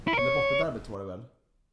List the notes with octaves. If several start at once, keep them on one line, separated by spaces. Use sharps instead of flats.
E4
A#4
C#5